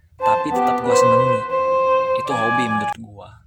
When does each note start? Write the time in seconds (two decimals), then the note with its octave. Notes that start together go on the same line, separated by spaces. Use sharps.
0.20 C5 A5
0.50 B3 G4
0.84 B4 C5
1.50 C5
2.27 D5 G#5